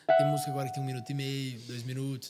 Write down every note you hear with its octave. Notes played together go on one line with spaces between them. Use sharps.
E5 F#5